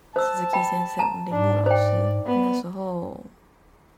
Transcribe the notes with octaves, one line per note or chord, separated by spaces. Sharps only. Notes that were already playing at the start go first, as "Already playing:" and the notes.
C5 A5 E6
G5 B5
A5 A#5
G#2 D4
C5 D5 G5
B3